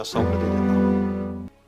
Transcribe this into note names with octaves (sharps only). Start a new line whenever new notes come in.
F2 G3 B3